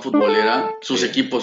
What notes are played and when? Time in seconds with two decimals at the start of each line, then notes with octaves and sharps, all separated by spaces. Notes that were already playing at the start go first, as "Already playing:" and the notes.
0.14 D4
0.21 C5
0.28 A4